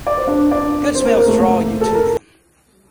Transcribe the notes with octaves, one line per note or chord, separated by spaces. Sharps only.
D5
C5
D4 D5
D4 D5
C4 C5
A#3 A#4
A#3 A#4
A3 A4
A#3 A#4
A4
A#4